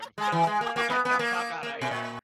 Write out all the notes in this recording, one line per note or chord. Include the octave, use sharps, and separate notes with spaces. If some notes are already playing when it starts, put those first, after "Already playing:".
G#3
E3
G#3
A#3
A#3
B3
B3
A#3
A#3
B2
A#2